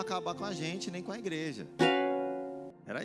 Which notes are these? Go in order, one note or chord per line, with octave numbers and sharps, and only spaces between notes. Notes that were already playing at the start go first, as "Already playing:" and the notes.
C#4 F#4 B4 F5